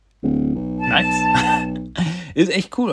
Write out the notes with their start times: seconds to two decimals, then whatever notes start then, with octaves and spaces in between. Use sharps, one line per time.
0.23 D1
0.55 B1
0.79 A5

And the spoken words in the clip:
Nice. ist echt cool.